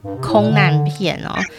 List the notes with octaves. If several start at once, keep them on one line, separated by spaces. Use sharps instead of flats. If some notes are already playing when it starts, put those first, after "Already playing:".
G2
C3
A2
A#2
D3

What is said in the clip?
空难片哦